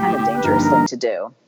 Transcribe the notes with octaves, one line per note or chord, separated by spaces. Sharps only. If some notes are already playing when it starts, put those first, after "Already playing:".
Already playing: D3 G4
B4
G2 D3 F3 A#3 D#4 A#4
A#4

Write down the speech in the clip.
kind of dangerous thing to do.